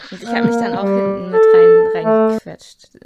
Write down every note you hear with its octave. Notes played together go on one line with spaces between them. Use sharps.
A#3
G3
A4
A3